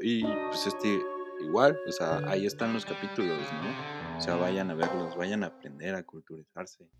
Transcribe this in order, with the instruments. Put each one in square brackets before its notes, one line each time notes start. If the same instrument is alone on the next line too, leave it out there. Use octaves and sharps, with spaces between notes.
[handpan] D4 D#4 D#5 [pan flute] F#4
[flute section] C#5 C#6
C#5
[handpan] D3 [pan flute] B4
[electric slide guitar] G3
G3
G4
C#3
C3
D3
E2
B2
[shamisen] C4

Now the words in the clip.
Y pues este, igual, o sea, ahí están los capítulos, ¿no? O sea, vayan a verlos, vayan a aprender a culturizarse.